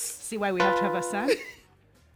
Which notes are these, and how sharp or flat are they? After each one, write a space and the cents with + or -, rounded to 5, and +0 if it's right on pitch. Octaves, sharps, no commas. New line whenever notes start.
F4 +0 B4 +0 A5 +0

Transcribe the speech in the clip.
See why we have to have a son?